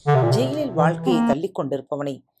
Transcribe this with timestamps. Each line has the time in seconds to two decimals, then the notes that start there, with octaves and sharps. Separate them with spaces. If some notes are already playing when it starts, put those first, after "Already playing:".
0.07 D3
0.15 C3
0.23 A#2
0.32 C3
0.77 E3
1.07 C4
1.12 A#3